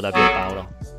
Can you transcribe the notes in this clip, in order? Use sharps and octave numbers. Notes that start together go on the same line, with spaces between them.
F#3 B3 F#4 A4